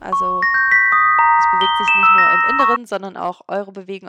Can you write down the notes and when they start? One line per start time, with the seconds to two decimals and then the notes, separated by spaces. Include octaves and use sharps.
0.13 C#6
0.42 A#6
0.54 G6
0.72 B6
0.92 D#6
1.19 A#5
1.61 G7
1.88 E7
2.03 E6
2.18 A#6
2.59 C#6